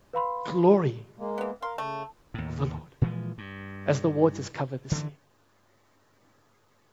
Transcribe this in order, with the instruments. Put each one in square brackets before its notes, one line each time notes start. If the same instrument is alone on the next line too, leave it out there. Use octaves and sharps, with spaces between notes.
[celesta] B4 F5 B5 C6
[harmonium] G#3 A#3
[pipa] E3 B3
[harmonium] A#4 F5 [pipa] C6
[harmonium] C#3 [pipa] A3
[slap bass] D#2 A2
A#2 E3 F3 G#3
G2
D3 E3